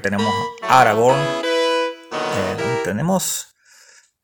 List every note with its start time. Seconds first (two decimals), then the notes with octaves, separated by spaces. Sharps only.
0.18 A#3 A#4 B5
0.62 A2 F#3 A3
1.08 B3 C#4 E4 G#4
1.43 E4 B4
2.12 A#2 D3 D#3 F#3 B3
2.58 E4 G4 A#4